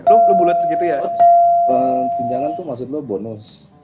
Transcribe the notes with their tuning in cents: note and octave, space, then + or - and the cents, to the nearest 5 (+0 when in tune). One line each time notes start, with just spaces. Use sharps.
F5 -30
F5 -20